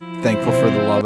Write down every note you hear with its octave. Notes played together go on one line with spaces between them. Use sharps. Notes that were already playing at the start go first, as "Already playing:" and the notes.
Already playing: F3 E4
C4 C5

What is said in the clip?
Thankful for the love